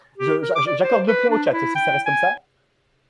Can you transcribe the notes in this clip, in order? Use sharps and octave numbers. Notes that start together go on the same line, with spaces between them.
G4
A#4
D6
D5
C5
B4
D4
E4
G5
G#5